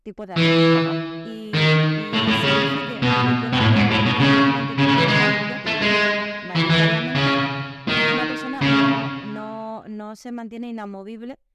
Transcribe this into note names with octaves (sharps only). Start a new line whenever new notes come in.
E3
D#3
A2
A2
C#3
B2
B2
A2
G#2
A2
B2
C#3
C#3
C#3
E3
G#3
A3
G#3
E3
E3
C#3
D#3
C#3